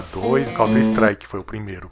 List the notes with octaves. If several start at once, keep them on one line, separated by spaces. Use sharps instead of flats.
A#3
F3
A2
A3